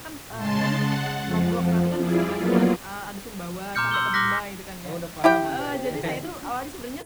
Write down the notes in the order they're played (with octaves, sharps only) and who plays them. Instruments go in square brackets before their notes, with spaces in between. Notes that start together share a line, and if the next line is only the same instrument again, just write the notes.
[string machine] C#3 G#3 A5 C6 A6
F#5
F2 F3
E4 F4 G#4 D5
F#3 A#3 B3 F4
[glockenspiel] A#5 C6 D6 F6 G6 C#7
C6 E6 G6 G7
C6 D6 F6 F#6 A#6 B6
[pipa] E4 G4 G5